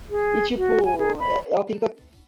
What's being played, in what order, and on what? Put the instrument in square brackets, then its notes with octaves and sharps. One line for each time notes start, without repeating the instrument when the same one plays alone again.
[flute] G#4
F#4
G#5
G#4
B5